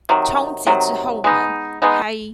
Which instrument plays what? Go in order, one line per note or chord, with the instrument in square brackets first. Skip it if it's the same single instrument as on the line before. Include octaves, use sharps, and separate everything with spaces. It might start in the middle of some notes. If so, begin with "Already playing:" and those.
[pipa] C3 D#3 F#3
C3 D#3 F#3
G#3 B3 D#4
G#3 B3 D#4